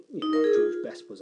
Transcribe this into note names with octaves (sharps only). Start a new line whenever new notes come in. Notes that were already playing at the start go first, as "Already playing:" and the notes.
D#4
A#4
G#4
F4